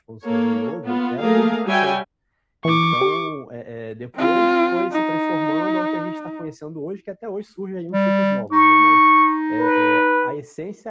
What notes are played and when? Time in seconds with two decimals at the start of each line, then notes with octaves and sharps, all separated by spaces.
0.24 A#3 A4 C#5
0.84 B3 F4
1.19 A3 A#3 G#4 A#4 F5
1.67 G3 F#4 C#5 E5 G5 G#5
2.65 E3 C#6 D6
3.01 G4
4.15 C4 F4
4.92 D#4
7.92 G3
8.52 D#4 C#6
9.59 B4